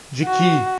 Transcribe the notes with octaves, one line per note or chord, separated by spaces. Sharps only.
F#4